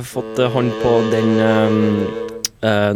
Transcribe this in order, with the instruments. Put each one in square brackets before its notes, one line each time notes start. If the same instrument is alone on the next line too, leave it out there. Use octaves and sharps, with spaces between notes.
[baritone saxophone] A2
[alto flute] A#4